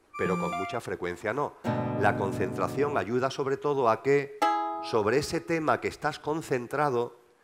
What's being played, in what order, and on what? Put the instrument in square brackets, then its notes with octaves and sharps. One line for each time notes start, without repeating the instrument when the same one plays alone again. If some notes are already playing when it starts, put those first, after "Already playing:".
[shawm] D6
[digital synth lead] F3
F5
[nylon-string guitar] F2 G#2 B2 D3 A3 B3
[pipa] E4 G#4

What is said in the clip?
pero con mucha frecuencia no. La concentración ayuda sobre todo a que sobre ese tema que estás concentrado